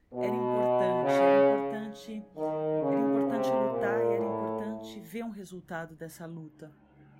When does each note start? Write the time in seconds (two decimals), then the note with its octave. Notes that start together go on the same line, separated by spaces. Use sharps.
0.14 B2
1.03 C#3
2.37 D#3
2.82 C#3
3.26 C3
3.70 A#2
4.15 A2